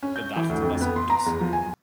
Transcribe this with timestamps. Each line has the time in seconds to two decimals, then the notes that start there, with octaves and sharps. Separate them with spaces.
0.03 C#4
0.16 G6
0.36 E3
0.49 D2
0.62 F2
0.81 B3
0.96 C6
1.10 A#5
1.26 E2
1.41 F3
1.53 G#5